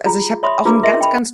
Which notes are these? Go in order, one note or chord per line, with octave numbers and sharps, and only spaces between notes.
F4 G#4 A#5
C#5 E5 B5 C6 D#6
D4 F4 G#4 B4 A#5 D6
A#4 D#5 E5 C6
G5 B5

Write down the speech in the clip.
also ich habe auch einen ganz, ganz